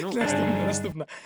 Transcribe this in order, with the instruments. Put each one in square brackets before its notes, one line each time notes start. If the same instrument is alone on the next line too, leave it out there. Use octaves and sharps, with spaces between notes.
[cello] G2 [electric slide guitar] D3 D#4 G#4 [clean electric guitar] D4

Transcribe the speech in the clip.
ну, е, Наступне, наступне.